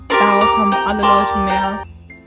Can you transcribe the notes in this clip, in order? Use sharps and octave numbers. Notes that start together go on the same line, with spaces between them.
G4 A#4 D5 A5 C6
A#5 D6
G5 A#5
G4 A#4 D5 A5 C6
G5 A#5